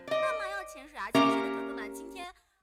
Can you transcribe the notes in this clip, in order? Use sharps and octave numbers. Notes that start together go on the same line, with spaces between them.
D5 D#5
A#3 C#4 G4 A#4 E5